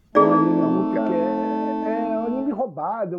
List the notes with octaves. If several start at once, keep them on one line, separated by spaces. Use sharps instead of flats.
A3 C4 D#4 G#4 D5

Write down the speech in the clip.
é um anime é um muito bocado. que é, é um anime roubado.